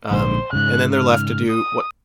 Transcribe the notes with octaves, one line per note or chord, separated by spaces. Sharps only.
A#1 G#2 D3 C5
G#2 C#3 F#6
F6
D#6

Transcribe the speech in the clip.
Um and then they're left to do what